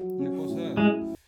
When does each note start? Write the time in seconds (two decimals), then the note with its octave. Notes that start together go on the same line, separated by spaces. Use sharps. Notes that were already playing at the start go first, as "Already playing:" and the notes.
Already playing: F#3
0.19 C#4
0.48 A2
0.77 G#3 E4